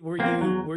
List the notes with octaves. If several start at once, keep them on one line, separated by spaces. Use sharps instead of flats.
E2 A#3 C4
E2 F#3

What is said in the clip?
were you were